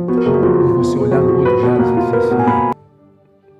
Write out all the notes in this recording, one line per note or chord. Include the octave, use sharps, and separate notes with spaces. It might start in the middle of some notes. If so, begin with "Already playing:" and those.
Already playing: F3
B3 F#4
A#4
F#1 G#4
F#4
F2 F4
F3
B3
F#1
G#4
F2 F#4
F3 F#4
B4
B2
A#3
F4
A#4 B4
B2 F#5
G#5
A#3 B5